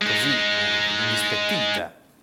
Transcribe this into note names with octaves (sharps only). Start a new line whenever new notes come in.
G#3 D#4